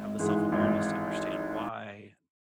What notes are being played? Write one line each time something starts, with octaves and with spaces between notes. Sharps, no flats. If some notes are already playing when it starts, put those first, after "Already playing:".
Already playing: G#1
G#2 E3 G#3
G#1